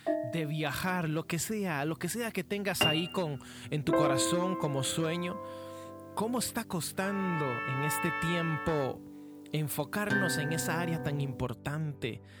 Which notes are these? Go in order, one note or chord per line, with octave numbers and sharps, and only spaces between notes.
D#4 D#5 E5
F7
E4 C5
A4 C#5 A5
C3 B3 G6 A6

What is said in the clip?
de viajar, lo que sea, lo que sea que tengas ahí con en tu corazón como sueño. ¿Cómo está costando en este tiempo enfocarnos en esa área tan importante